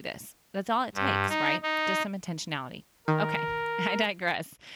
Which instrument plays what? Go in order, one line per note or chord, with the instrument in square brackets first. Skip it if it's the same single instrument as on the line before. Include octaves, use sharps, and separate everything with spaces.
[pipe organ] G2
D#4
D#4
[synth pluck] D#3 [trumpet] A#4